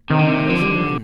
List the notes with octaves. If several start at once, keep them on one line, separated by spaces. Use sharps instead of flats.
C3 D#3
D3
C3
D3 F3
G3
F3